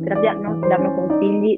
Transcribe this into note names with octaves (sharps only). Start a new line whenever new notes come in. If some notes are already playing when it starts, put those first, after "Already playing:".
Already playing: E3 C#4
G#3 D5
E3
C5
C#4
D#4 D5